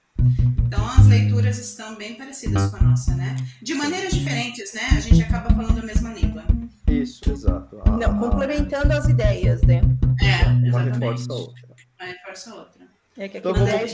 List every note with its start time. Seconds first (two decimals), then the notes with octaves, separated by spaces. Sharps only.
0.19 B2
0.39 B2
0.58 A#2
0.77 A2
0.98 G#2
2.46 G#2
2.55 G2
2.81 B2
3.08 C3
4.12 C#3
4.91 D3
5.11 E3
5.30 F3
5.49 A3
5.69 A#3
5.95 A#3
6.23 A3
6.49 A#3
6.88 B3
7.27 C#4
7.47 C#4
7.86 A3
8.06 G#3
8.31 G3
8.58 F#3
8.84 C3
9.04 B2
9.24 A#2
9.43 A#2
9.63 B2
9.83 C3
10.03 C3
10.22 C3
10.42 B2
13.56 A#2